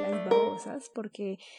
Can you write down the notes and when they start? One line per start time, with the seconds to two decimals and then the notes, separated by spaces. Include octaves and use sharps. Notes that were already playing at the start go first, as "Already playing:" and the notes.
Already playing: D4
0.12 A3
0.31 A#4